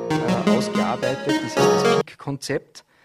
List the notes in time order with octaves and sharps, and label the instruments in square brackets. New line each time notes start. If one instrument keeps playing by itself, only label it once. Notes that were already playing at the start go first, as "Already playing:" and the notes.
Already playing: [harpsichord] A#1 A#2
[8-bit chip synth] D#3
F#3
G#3
G#3
C#4
D#4
[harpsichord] C#2 C#3 F#3 [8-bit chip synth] C#4
[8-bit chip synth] A#3